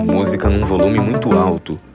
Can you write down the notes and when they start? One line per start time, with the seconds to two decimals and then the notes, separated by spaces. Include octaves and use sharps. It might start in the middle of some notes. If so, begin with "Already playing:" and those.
Already playing: A3
0.09 D4
0.27 F#3
0.44 D2
0.62 D3
0.79 D4
0.97 B2
1.14 A3
1.31 G3